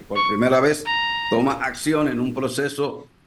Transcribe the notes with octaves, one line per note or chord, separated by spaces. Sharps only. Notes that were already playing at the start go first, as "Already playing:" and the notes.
C#6
A#5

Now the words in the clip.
por primera vez toma acción en un proceso